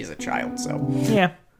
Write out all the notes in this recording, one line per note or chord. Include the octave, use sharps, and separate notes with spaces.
B3
B3
B3
D3
C3
D4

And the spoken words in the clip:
is a child, so Yeah.